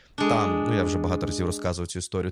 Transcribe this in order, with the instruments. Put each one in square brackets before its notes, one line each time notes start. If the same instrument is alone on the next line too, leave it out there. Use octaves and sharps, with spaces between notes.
[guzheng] G#3 D4